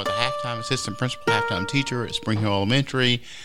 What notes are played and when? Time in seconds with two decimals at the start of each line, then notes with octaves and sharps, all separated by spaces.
0.06 D5
1.27 A#4